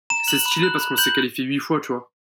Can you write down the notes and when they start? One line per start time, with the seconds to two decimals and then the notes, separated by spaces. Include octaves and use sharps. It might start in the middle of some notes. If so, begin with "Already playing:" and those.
0.10 A#5 E7
0.27 F#6 F#7
0.46 B5
0.63 F#6
0.81 B5
0.98 G6 F#7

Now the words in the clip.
c'est stylé parce qu'on s'est qualifié huit fois tu vois.